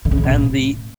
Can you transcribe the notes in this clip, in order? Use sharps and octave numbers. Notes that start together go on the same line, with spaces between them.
D3
C#3
A2
C3
A2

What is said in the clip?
and the